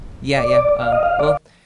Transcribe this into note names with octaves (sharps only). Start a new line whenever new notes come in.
D5
F5
D#5
F5
D5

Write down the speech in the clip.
Yeah, yeah. Um, well,